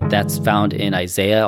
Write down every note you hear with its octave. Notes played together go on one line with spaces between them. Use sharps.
G2 D3 E3 G#3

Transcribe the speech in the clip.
That's found in Isaiah.